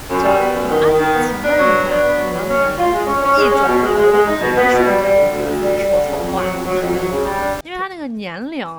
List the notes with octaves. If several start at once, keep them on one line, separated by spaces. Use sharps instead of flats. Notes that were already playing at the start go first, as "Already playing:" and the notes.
F#2
G3
B3
F#2
D#3
D#3
D#3
B3
B3
D4
F#3
B3
D4
B3
F#3
F#3
C#4
D#3
F4
G#3
C#4
C#4
G#3
C#4
B2
G#3
G#3
G#3
D#4
B2
B3
B2
G3
G3
D3
D2
D2
G3
G3
D3
C#3
F2
F#3
F2
F#3
F2
F#3
C#3
G3
D4